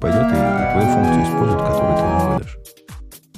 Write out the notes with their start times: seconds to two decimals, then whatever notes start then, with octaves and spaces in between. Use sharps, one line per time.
0.03 A#3 E5
0.28 G3 F5
0.44 G5
0.53 B2 F#5
0.78 E2 G5
1.02 E3 G#5
1.27 C#3
1.53 G#3
1.77 E3 G5
2.02 F#3 G#5